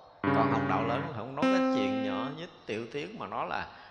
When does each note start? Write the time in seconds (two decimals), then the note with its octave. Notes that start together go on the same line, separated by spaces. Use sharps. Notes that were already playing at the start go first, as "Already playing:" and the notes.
0.23 G2 C#3
1.42 C4